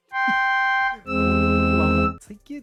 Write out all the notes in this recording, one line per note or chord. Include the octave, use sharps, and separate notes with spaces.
G5 C6
E2 G#3 C4 E6